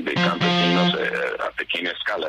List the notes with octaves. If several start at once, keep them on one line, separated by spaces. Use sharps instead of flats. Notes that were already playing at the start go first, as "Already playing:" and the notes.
F3
F3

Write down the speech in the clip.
campesinos eh, a pequeña escala,